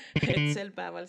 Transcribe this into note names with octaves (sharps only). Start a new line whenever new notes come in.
D3
C#3
B2
D3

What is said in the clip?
et sel päeval